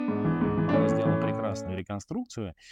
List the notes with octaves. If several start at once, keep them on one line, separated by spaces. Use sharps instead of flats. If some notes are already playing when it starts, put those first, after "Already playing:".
Already playing: B3 D4
G#2
E3
G#2
E3
D4
E3 A3 C#4
A2
E3
A2